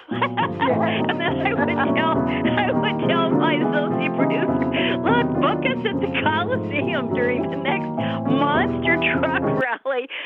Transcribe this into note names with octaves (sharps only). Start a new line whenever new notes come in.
A#2 F#3 B3
G2 D3 F3
A2 E3 A3 C4 D#4
D3 F#3 B3 D#4
F2 D3 G3 C4 E4
G2 D3 G3 A#3 D4
B2 F#3 A3 C#4 E4
E2 C#3 F#3 B3 E4
A#2 F#3 B3 D#4
D#3 G3 A#3
C3 F3 G#3
D3 F#3 A#3 D4 F4
E3 G#3 B3
C3 F3 A3 C4
C#3 E3 G3 B3 D#4
F2 C#3 F#3 B3 E4
B2 F#3 B3 E4
E2 C3 D#3 F#3 B3
D#3 F#3 B3 D4 F4
B2 F#3 A#3
F2 C#3 F3
G#2 F3 A3
G#2 F3 A3
C3 E3 G3 A#3
F#2 D3 F#3 A3 C4
E3 G3 C4 E4
D#3 F#3 A#3
A2 E3 A3 C4 E4
D3 F3 A3 C#4
E2 B2 G3 B3 E4
E3 G3 B3 E4
F2 C#3 F3
C3 D#3 G#3 C#4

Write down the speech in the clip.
And then I would tell I would tell my associate producer, look, book us at the Coliseum during the next monster truck rally.